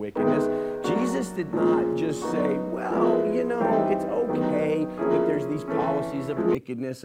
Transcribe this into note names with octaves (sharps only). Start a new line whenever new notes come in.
C3 D#3 G#3 B3 D#4
F#3 A#3 D4 F#4
A#2 F3 G#3 C#4
F#3 B3 D#4 F#4
F3 G#3 B3 E4
E3 G3 C4 D#4
D#3 F#3 B3 D#4 G4
F3 A#3 C#4 E4 G#4
E3 A3 C#4
F3 G#3